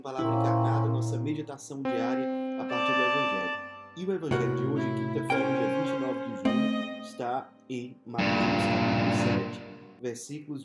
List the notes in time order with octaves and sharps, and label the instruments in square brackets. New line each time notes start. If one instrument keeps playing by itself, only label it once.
[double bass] A#2 [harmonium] A#3 C4 C#4 [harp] E4
[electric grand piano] C4
[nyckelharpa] D5 A5
[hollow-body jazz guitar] A2 F#4 A#4 [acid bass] C3
[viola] E4
[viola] C#4 C5 [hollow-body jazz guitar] A#4 G5
[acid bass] A3 [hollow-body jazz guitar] C4 [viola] D#5
[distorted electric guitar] G2 A#2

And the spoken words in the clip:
Palavra Encarnada, nossa meditação diária a partir do Evangelho. E o Evangelho de hoje, quinta-feira, dia 29 de junho, está em Mateus, capítulo 7, versículos